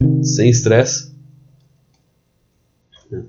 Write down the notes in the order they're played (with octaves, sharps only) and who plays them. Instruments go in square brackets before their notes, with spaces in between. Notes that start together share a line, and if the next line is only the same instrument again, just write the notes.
[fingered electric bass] C3 D#3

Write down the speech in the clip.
sem estresse, né?